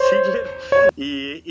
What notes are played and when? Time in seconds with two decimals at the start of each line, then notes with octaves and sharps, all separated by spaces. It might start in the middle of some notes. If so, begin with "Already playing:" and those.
Already playing: C5 C#5
0.72 C#5